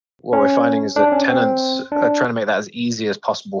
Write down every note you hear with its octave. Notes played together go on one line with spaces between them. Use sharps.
C#4
D4
C#4
C4
D4